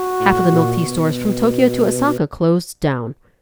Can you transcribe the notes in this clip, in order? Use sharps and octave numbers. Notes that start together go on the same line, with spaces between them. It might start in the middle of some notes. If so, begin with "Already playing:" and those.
Already playing: F#4
A2
A#2
B2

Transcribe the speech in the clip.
Half of the milk tea stores from Tokyo to Osaka closed down.